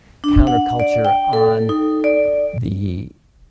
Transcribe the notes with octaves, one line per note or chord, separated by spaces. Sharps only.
D4
F#5
D5
G5
A4
D#4
D5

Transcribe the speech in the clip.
counterculture on the